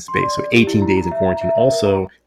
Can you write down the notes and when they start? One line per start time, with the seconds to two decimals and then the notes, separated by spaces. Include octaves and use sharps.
0.08 C6
0.22 D5
0.38 D5
0.52 G4
0.67 E4
0.82 A#5
0.97 A#5
1.11 E5
1.27 A#5
1.41 E5
1.57 E5
1.72 A#4
1.86 A#5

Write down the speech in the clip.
space so 18 days in quarantine also